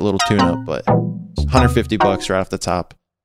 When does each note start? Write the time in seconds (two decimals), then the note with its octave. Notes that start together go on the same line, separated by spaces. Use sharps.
0.19 F5 A#5 D#6 G6 A#6
0.38 A#2 C4 A#5 F#6
0.87 A#2 E3 F3 G3 G#3 B3
1.38 D2
1.57 D#2 C3 B3 D#6
2.00 D#4 F4 F#4 C5 F#5 A#5